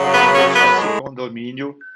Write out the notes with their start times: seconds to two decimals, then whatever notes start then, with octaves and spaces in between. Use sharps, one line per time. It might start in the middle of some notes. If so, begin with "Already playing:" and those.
Already playing: F#2 C#3 F#3
0.12 B3
0.34 C#4
0.55 B3
0.77 A2 G#3